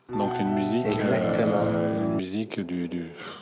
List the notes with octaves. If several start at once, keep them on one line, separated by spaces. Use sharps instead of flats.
B2 A5
G5
F#5
B2 E5
A2 A4
E3 D4
A2
E3